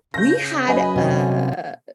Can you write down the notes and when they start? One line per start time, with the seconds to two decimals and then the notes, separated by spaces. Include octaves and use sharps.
0.14 C#3 G6 A#6
0.67 F#2 B4 D#5 G#5 B5
0.96 C3 C#4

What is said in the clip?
We had a